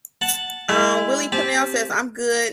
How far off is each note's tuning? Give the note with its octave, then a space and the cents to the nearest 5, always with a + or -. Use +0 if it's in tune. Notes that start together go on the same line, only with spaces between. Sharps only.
F#5 +0 A5 +0
G#3 -15 E4 +0 E5 +20
C4 +0 G4 +0 A5 -30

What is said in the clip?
Um, Willie Pennell says, I'm good.